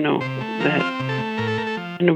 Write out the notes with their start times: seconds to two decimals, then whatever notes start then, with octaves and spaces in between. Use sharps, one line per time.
0.21 C3 C5
0.41 A3
0.60 F3 A#4
0.79 C4 F4
1.00 C3
1.09 A4
1.18 A3
1.38 A2 A#4
1.48 A4
1.58 A3 A#4
1.67 A4
1.77 F3